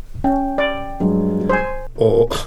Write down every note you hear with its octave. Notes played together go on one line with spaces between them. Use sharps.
C#4 G5
D5
G2 F#3 G#3
C5 G#5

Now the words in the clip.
O.